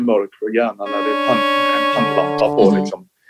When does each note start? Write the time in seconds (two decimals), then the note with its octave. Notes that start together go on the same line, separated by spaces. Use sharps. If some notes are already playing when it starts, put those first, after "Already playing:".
0.86 C#4 D4
1.94 D3